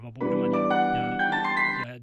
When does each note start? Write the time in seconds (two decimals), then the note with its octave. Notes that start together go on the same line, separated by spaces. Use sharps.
0.20 E3 G3 B3 D4 B4 B5
0.53 D5 D6
0.70 F#5 F#6
1.19 G5 G6
1.32 A5 A6
1.44 C6 C7
1.57 B5 B6